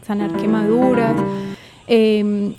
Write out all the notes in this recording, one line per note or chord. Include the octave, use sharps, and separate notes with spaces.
E3
G3
E3
E3
G3
C#3
D#3
G3